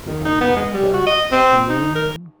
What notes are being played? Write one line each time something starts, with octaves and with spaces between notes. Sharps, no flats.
D#3
D#4
B3
G#3
G3
F#4
D#5
C4
D#4
A#4